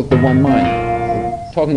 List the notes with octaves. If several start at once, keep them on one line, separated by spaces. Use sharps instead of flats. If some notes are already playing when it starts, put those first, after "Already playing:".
G#2 B2 D#3 D#5
G#2 D#3
G1 C4 F5
B1 A#2